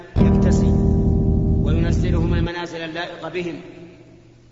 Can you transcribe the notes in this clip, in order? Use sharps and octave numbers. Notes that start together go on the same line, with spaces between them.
E1 A1 D#2 G3